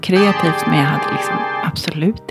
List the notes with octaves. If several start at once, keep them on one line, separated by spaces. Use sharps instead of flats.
G4 G#4 D5 G5 A5 C6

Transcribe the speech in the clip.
kreativt men jag hade liksom absolut